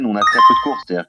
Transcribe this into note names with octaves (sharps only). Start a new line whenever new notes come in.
D#6
A#6
A6
C6